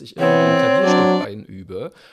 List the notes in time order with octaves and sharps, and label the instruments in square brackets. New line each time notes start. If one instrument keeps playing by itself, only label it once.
[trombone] E3 [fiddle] B3 [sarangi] C4 [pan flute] C#5
[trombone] F#3 [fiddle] D4 D5